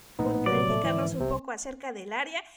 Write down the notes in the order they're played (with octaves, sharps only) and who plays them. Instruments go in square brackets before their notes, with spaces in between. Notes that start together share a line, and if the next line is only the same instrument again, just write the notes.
[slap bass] A#1 A2 A#3 [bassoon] B3 [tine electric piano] D#4
[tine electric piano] C3 F#3 [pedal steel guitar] D5
[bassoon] A3
[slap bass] G#2 D3 F3 [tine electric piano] E3 [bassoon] E4
[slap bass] C2 [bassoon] C3